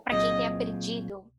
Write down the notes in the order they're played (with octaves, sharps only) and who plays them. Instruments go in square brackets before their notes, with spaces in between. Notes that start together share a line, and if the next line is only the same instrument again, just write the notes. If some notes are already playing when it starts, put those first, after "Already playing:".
[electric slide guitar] A#2 F#3 C4 F4 G#4 [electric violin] D#5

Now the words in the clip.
para quem tenha perdido,